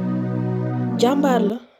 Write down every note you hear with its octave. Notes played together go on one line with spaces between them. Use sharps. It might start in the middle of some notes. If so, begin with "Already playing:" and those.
Already playing: B2 F#3 B3 D#4
F#3 A#3 D4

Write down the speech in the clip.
Jàmbaar la